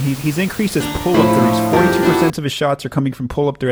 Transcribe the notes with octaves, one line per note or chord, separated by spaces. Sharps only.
D4 A#5
A2 F3 E4 B5
F2 G4 A#4
D4 E4 F#4